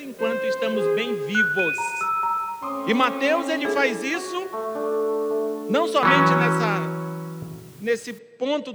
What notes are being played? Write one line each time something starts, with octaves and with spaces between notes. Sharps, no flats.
C5
G#4
F#6
D#7
A#5
E6
A#5
A3 C4 C#4 C6 D6 D#6
D4 E4 G#4 A4
F#4
A3
D4
A3
E3 F#3 C#4